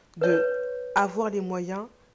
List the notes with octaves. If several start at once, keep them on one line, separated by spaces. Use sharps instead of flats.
B4 C#5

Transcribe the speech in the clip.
de avoir les moyens